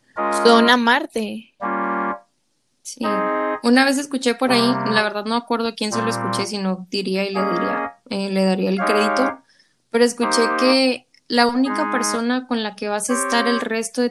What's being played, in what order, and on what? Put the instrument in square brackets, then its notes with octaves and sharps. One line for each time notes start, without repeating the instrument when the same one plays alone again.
[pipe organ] G#3 C#4 F4 A#4 D#5
G3 A#3 C#4 F4
C4 D#4 G#4 D#5
C3 G3 A#3
A#2 G3 C4
A#3 C#4 G#4 D#5
G#3 D#4 G4 C#5 F5
A#3 D#4 G4 C5
G#3 D#4 G#4
C4 G4 C#5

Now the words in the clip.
son amarte. Sí. Una vez escuché por ahí, la verdad no acuerdo quién se lo escuché, si no diría y le diría, eh, le daría el crédito, pero escuché que la única persona con la que vas a estar el resto de